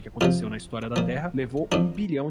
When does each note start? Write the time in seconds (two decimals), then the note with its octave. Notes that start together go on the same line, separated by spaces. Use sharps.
0.21 F2 C3 F3 F4
0.96 A#2 F3
1.72 F2 F3 D4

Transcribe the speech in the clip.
que aconteceu na história da Terra, levou um bilhão